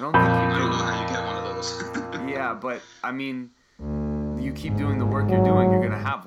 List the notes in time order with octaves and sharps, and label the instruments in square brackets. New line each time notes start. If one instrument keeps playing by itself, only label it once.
[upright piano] F2 A#2 B5 G6
[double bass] D2
G1 G#2
[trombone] F#3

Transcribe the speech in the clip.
don't think you um, do. I don't know how you get one of those. yeah, but I mean, you keep doing the work you're doing, you're gonna have